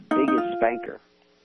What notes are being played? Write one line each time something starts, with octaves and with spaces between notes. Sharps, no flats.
D#4
D#4
F4